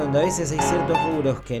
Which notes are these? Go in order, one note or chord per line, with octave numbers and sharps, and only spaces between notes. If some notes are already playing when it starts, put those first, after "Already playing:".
Already playing: F#2 C#3 E3 G#3 C#4
A#5
F#2 C#3 E3 G#3 C#4 A5
A5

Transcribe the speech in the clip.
donde a veces hay ciertos rubros que